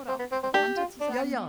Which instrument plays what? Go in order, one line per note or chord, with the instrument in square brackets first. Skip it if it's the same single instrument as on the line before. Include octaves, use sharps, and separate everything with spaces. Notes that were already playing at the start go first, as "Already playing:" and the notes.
[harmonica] C4
B3
C4
C4
[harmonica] D4 [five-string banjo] G4
[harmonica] F4
D4